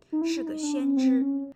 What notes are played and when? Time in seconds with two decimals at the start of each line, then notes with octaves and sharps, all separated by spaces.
0.12 D#4
0.22 E4
0.46 D#4
0.63 D4
0.80 C#4
0.96 C4
1.21 C#4